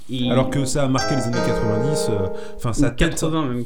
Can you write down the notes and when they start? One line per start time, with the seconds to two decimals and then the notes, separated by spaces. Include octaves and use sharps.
0.22 D#3 A#3 C4
0.98 G#2 E5 G5
1.33 F3 G#3 D#4 A4 A#4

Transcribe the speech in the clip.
Et- Alors que ça a marqué les années 90, euh, enfin, ça ou 80 même.